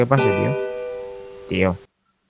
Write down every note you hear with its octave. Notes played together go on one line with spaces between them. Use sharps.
G4 B4 D#5 G5 A5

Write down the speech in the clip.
que pase, tío? Tío.